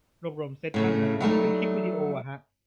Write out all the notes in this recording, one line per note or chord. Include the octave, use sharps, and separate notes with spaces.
A2 C#3 A3
F#3 G3 A3 D#4